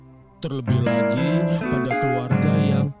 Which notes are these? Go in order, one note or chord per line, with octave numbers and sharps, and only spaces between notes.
G#2 C3
G#3 A#3 E4 A#4 D5
E3 F3 D4 E4 C5
A3 B3 F#4
D4 G#4 F5
G#2 C#3 F#3 G#3 C4 D4